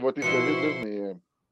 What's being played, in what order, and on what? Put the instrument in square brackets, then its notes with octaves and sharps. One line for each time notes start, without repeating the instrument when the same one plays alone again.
[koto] B2 F3 E5 [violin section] E4 C5 C6 [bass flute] F#4 [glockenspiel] C#7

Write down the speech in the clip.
voté Floride, là, mais